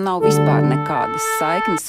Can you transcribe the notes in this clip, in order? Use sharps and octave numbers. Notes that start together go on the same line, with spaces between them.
D2 D3 G3 A4
A4
A4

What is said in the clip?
nav vispār nekādas saiknes